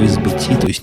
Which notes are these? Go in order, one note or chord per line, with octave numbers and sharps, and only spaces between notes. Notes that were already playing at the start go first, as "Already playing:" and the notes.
Already playing: D#2 C#3 F#3 A3 C#4 F#4 G4
B4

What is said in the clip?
SBT, то есть